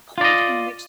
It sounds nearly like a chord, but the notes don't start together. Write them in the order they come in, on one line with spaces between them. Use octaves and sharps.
F4 D5 D#5